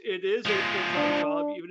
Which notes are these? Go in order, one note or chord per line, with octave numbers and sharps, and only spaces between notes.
F3 G#3
D4